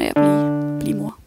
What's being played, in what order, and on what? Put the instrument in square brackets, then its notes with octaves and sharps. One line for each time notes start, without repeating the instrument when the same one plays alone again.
[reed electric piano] D3 D4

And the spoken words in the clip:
af at blive, blive mor.